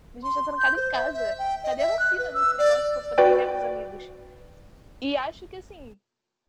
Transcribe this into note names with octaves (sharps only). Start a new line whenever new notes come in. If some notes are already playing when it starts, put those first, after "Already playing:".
C6
G6
C5
E5
E5
G5
D#5
E5
F#6
B4
E6
D5
F#4 B4 D5 G5